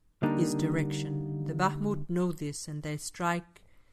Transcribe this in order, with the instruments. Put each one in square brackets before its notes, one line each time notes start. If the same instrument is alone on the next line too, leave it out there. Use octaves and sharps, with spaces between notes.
[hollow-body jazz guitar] D3 G3 A#3 D4 D#4